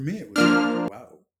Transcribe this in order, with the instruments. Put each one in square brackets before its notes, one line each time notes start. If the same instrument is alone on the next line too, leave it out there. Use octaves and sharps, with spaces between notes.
[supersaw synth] F3 A#3 D4 F6